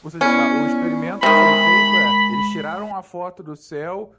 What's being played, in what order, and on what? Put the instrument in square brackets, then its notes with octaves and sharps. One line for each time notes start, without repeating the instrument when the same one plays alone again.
[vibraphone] B3 E4 D5 [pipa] C#4
[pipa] C3 D#3 [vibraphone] G#3 [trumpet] B5